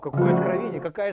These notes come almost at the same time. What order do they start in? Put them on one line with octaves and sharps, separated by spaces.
C#3 F3 G3 A3 F#4